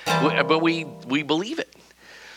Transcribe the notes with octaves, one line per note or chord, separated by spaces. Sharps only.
E3 G3 A#3 C5 A5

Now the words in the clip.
but we we believe it.